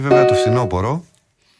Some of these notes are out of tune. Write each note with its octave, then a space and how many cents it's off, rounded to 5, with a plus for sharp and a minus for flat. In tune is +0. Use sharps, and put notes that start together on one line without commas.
F#4 +0 D#5 -10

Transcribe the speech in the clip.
βέβαια το φθινόπωρο.